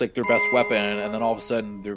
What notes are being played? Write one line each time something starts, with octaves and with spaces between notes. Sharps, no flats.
G#3 B5 C7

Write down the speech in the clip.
like their best weapon, and then all of a sudden there